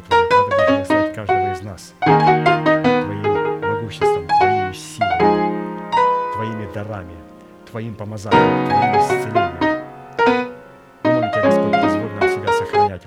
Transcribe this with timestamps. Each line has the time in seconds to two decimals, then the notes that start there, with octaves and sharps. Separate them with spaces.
0.11 A#4 A#5
0.31 B4 B5
0.51 C#5
0.59 D#5
0.67 C#4 C#5
0.90 D#4 D#5
1.29 F#4 F#5
2.02 F#5
2.06 D#3 A#3 D#4 G#4 G#5
2.20 G#5
2.27 F#4 F#5
2.46 F4 F5
2.66 D#4 D#5
2.84 B3 B4
3.24 G#4
3.35 A#4
3.45 G#4
3.62 A#4
4.01 G#4
4.29 G#5
4.40 F#4 F#5
5.01 F5
5.10 F#5
5.19 F3 G#3 D#4 G#4 G#5
5.92 A#5
5.97 B4 B5
8.31 C#3 F#3 B3 D#4 A#4 A#5
8.70 G#5
8.82 F#5
8.93 G#4 G#5
9.10 F#4 F#5
9.35 F4 F5
9.61 D#4 D#5
10.19 A#4
10.26 B3 B4
11.05 D#4 D#5
11.22 F5
11.33 D#5
11.43 F3 G#3 C#4 C#5
11.73 F5
11.83 D#4 D#5
12.21 F#4 F#5
12.47 A#4 A#5
12.73 G#4 G#5